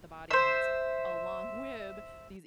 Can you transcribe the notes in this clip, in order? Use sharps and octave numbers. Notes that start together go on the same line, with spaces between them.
C5 E5